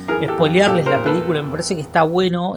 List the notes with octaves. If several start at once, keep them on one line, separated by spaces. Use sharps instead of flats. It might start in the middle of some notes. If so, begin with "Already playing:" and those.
Already playing: F#2
E3 G#4 A#4
G4 A4
F2
A#2 G4 A4
A#4 C5
A#2
A4 B4